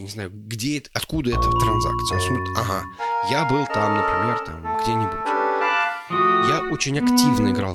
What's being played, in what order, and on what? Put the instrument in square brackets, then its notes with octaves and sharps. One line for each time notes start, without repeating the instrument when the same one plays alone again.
[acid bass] A#1 [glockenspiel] C#6
[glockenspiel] B5
[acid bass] F#2 [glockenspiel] A6 D#7
[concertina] A#4 F5 G#5 A#5
C#4 A4 A#4 D#5 E6 F6
A3 A4
C#4 D4 G4 A4 B4 G#5
F5 A5 B5 D6 F#6
[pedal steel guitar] F3 A3 G4 [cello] F#4 [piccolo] D#6
[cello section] B3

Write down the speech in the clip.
не знаю, где откуда эта транзакция. Он смотрит, ага, я был там, например, там, где-нибудь. Я очень активно играл